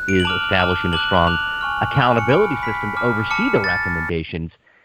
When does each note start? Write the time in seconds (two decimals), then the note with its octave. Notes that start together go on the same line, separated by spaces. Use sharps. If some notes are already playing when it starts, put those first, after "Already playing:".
Already playing: F#6
0.09 D7
0.20 F#7
0.25 A5 D6 F6 F7
0.59 A5 D6 F6
0.93 A5 D6 F#6 F#7
1.27 A5 D6 F#6 F7
1.61 G#5 C#6 F6
1.95 G#5 C#6 F6
2.18 C#7
2.29 B5 F6 D7
2.62 B5 F6 B6
2.97 A5 D6 F6
3.31 A5 D6 F6 C#7
3.64 A6